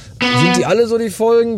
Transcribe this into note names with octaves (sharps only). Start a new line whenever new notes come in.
B3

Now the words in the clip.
Sind die alle so die Folgen?